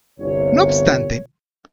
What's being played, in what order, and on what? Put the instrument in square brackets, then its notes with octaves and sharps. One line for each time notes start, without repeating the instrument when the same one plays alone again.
[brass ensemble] G1 C2 C3 [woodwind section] C#5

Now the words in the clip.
No obstante,